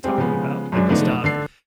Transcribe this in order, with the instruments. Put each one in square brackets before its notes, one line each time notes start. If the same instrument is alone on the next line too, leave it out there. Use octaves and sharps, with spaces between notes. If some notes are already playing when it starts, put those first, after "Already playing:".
[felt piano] G3 G#3 C4
C#3 F3 G#3 B3
F#2 F#3 G#3 D4
F3 A3 B3 D4 D#4
D3 A4 C7